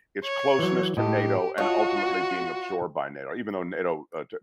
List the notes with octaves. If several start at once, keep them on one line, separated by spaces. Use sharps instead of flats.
C#5
E3 F#3
A2 G4 D#5 A5
F4 F#4 C#5 D#5 A5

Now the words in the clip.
its closeness to NATO and ultimately being absorbed by NATO, even though NATO uh, t-